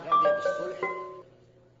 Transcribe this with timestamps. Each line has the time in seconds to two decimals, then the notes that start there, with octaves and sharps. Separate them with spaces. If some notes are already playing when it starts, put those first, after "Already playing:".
0.12 D6
0.25 D5
0.45 C#5
0.83 F#4